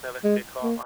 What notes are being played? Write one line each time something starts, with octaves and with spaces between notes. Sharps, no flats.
G#3
A#3